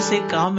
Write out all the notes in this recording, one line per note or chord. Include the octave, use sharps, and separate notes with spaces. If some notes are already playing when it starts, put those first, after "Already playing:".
Already playing: E3 G3 D4 A4
E3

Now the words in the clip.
سے ایک کام